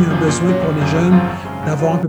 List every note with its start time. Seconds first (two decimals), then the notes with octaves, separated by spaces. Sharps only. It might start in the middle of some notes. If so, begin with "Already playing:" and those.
Already playing: F#1
0.11 F#2 F3
0.27 A#2
0.44 F#3 C#4
0.61 F#1
0.78 F#2 C#3
0.95 G#1
1.12 F#2 F3 C4 F4
1.29 F#2
1.45 C#3 G#3
1.63 G#2
1.79 F#3 C#4 F4